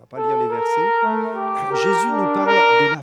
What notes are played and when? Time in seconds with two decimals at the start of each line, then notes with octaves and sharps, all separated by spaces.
0.17 A4
0.51 A#4
1.03 A3
1.35 G4
1.72 A#4
2.09 D4
2.46 A#4